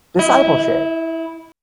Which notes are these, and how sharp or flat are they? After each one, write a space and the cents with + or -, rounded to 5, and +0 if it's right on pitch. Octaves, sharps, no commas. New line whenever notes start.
E4 -10 D#5 +40